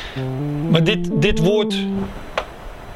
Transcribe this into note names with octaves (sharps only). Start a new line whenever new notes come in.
C3
D3
E3
F3
A3
A3
A#3
A3
G3